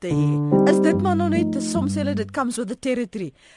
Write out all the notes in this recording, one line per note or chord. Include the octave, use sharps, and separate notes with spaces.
D3
G3 C4 D#4
G2
F3 A3 D#4
G2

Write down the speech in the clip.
te hê? Is dit maar nog net soms hulle dit comes with the territory.